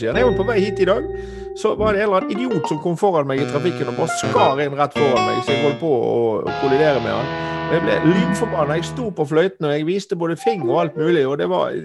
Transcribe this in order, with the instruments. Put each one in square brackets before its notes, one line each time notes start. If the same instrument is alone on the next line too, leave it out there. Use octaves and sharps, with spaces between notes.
[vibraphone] B4 D5
[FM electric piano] A#1 G3 A#6 [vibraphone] F#4 G4 G5
[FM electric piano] B1 F#2
[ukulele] D4
F4
A#4
A#5
[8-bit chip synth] B2
[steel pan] F5
[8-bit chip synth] A2 C3
[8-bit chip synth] A2 [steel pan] G#4 A#4 D#6
[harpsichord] A#2
F#4
A#2
[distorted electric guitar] D#2 B4 [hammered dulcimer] G#4 F5
[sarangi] E3
[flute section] G5
F4
D5
A#4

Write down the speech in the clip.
sier når jeg var på vei hit i dag, så var det en eller annen idiot som kom foran meg i trafikken og bare skar inn rett foran meg, så jeg holdt på å kollidere med han. Og jeg ble lynforbanna. Jeg sto på fløyten og jeg viste både fing og alt mulig, og det var